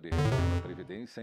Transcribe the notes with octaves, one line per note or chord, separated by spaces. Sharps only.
E2
D3
A2
C3
F2